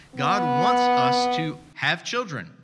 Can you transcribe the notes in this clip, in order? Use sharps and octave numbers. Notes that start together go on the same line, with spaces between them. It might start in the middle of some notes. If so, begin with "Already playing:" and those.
B3